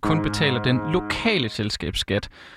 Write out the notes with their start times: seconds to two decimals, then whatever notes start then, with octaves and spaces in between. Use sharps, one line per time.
0.04 G#2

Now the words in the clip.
kun betaler den lokale selskabsskat.